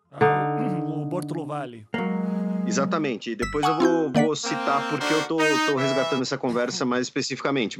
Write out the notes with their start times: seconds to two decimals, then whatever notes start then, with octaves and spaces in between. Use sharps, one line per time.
0.21 D3 D#4
1.94 F#3 G#3 A#3
3.42 G1 E6 B6
3.63 F#5 G#5 C#6 D#6 E6
3.80 C4 E4 F#4 G6
4.15 D#3 A#3 D5 F#5 B6
4.44 A#3 C4
5.00 D3 D#3 A#3 D4 F#4 C5
5.38 D#4
5.77 E3 E5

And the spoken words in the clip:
Ah, o, o Bortolo Vale. Exatamente. E depois eu vou, vou citar porque eu tô, tô resgatando essa conversa mais especificamente,